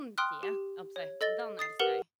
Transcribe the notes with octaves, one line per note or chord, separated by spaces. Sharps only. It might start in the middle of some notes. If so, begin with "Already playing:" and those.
G5 C6 D#6 F6 F#6
G4
C#5
A4 D#5 A6 G7
D#6 A6 C7
G4 A#4 B4 F#5 C#7 F#7